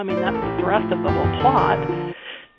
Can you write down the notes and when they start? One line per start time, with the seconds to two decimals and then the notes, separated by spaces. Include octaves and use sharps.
0.09 A2 D5
0.17 C5
0.26 A1 A#4
0.34 A4
0.42 A1 G4
0.58 F3
0.75 A2
0.91 F3
1.07 E2 G4
1.23 E2
1.40 D3 A4
1.57 E1 A#4
1.73 D3
1.89 F3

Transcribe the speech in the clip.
I mean, that's the thrust of the whole plot.